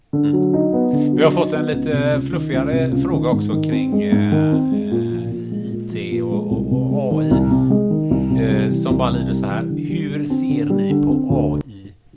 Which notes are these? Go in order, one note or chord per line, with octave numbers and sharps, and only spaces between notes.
D3
F#3
D#4
B3
D3
F#3
D#4
B3
C#2
C3
C#2
D#3
C#2
C3
C#2
D#3
G#2
D#3
C4
G#3
G#2
D#3
C4
G#3
A#2
F3
A#2
G#3
A#2
F3
A#2
G#3
C2
C3
G#3
D#3
C2
C3
G#3
D#3
C2
C3
G3
E3
C2
C3
G3
E3
D3
G3
D3
C4
D3
G3
D3
C4
D2